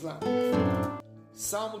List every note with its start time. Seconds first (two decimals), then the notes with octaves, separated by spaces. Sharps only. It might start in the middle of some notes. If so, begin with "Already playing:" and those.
0.21 B3 A4
0.52 F#2 A2 C4 D4